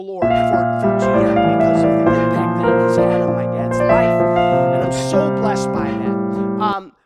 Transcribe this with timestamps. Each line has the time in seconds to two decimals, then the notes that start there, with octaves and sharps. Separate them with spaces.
0.22 A#2 E5
0.30 F5
0.40 E5
0.53 A#2 F5
0.83 G3 E5
1.02 C5
1.13 A2 D5
1.36 F5
1.44 E3
1.60 E5
1.75 E3
1.83 D5
2.06 A#2 C5
2.36 F3
2.63 A#4
2.68 A#2 C5
2.97 F3 D5
3.28 A#2
3.59 A#2
3.71 C5
3.80 D5
3.89 F3 E5
4.20 F3
4.36 F5
4.52 C3
4.82 C3
5.13 G3
5.43 G3
5.74 A2
6.05 G3
6.36 G3